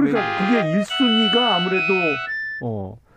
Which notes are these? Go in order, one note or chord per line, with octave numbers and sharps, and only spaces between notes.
F4 G4 G#4
D#5
E5 F#5 F#7
D#7
A6